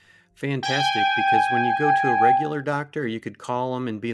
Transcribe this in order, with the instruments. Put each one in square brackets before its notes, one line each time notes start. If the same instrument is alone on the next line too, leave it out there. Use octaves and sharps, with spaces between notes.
[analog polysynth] G5 G#5